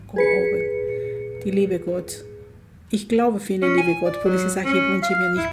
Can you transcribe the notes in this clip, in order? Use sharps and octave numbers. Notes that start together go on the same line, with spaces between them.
G#4 B4 C#7
C#4
G#5
D5
F#3
C#4
F5
E4